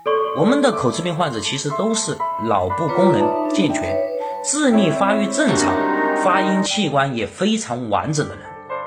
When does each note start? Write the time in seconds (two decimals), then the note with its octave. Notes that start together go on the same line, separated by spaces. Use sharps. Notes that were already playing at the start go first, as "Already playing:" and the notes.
0.06 A4 C#5 D5 C6 C#6
2.87 F4 B4 C#5 A#5 D6
3.12 D#4 E5
3.45 D4
3.70 E5
3.86 B4 C#5
4.72 C4 E4 C#5
5.48 D#3 G3 G#3 D4 D#4 F#4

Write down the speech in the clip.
我们的口吃病患者其实都是脑部功能健全、智力发育正常、发音器官也非常完整的人。